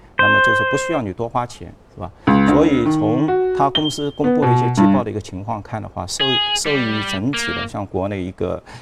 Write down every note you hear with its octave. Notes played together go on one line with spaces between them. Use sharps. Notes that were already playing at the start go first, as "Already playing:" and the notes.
C5
C#2
D2
D#3
F#4
G7
B3
B2
G2
G#4
G3
A#3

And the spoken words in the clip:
那么就是不需要你多花钱，是吧？所以从他公司公布的一些季报的一个情况看的话，受受益于整体的像国内一个